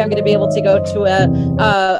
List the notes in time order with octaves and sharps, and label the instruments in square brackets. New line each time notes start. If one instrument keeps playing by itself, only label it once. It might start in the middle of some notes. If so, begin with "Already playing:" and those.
Already playing: [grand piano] G#2 D#3 F#3 A4 C#5
C5 D#5
D#3 C#5
F#3 D#5
C#5 E5
F#1 C5 D#5
E2 C3 E3 C4
C#5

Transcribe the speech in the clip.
I'm going to be able to go to a uh,